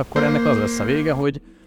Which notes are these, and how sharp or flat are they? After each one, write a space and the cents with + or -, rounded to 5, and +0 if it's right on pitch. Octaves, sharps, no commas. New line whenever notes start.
A#3 +0 C5 -10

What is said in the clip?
akkor ennek az lesz a vége, hogy